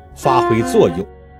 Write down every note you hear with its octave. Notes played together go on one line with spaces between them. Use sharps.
F4
C4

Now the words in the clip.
发挥作用。